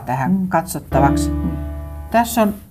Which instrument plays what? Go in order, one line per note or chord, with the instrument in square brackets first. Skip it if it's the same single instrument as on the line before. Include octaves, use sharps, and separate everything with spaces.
[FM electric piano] D2 [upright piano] E3 D4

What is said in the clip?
tähän mm. katsottavaksi. Mm. Tässä on